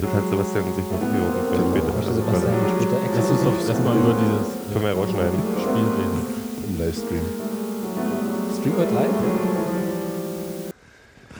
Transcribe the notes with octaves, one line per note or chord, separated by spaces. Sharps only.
F#3 G#3
G3 A3
A3 B3
A3 B3
A#3 C4
A#3 C4
B3 C#4
B3 C#4
G#3 A#3
G3 A3
F#3 G#3
F3
F3 G3
F3 G3
F#3 G#3
F#3 G#3
F3
G3
E3 F#3
F3
E3
F3
G#3 A#3
A3 B3
A#3 C4
B3 C#4
A3 B3
G#3 A#3
G3 A3
F#3 G#3
F3 G3
F#3 G#3
G3 A3
G#3 A#3
A#3 C4
A3 B3
G#3 A#3
G#3
G3 A3
F#3 G#3
A3 B3
G3 A3
F#3 G#3
G#3 A#3
G3 A3
F#3 G#3
G3 A3
G3 A3
F#3 G#3
F3
F3
E3
F3
F3 G3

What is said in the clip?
Das hat Sebastian sich noch aufgehoben für Genau. später. Also Sebastian später Lass uns doch erstmal über dieses gerade- Können wir ja äh, rausschneiden. Spiel reden. Im Livestream. Streamen wir heute live, ja?